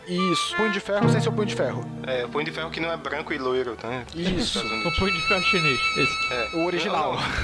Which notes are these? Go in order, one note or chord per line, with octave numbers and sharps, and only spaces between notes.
D6
F4
B2 D#3 A#3
E6 C#7